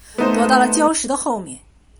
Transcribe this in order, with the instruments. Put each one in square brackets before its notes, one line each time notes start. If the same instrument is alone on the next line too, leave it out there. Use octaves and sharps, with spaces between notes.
[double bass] A3 [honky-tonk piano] B3 D#4 C5